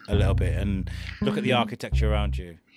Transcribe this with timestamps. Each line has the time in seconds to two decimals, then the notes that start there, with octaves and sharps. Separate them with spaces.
0.13 A#1 F2
1.22 G#3
1.92 C2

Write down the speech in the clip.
a little bit and look at the architecture around you.